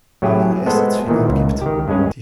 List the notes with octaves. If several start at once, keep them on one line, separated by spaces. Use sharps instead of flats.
A2 F#3 E4 G4 G#4
G#3 B3 A4 C5
A#2 D#3 E3
C#2
D#3 G4
G2 G#3 C#4 G#4